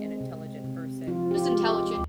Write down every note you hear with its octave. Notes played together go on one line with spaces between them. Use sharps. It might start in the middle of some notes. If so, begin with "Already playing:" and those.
Already playing: G#3 C4
C3
C3
F3 F4
G4
F4
G#3
G4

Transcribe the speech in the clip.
an intelligent person. Just intelligent